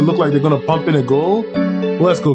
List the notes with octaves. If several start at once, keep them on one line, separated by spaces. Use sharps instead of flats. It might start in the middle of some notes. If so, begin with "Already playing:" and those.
Already playing: F#3 C#4 C#5
A4
G#4
A4
F#3 C#4 B4
A4
F#3 A3 C#4 D5
A4
B4